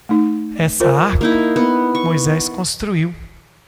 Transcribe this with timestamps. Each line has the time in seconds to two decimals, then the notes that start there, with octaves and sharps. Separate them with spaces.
0.09 A3 D#4
0.80 F4 A#4 C5
1.21 A#3 D#4 E4
1.56 B3
1.95 C#6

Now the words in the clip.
Essa arca, Moisés construiu.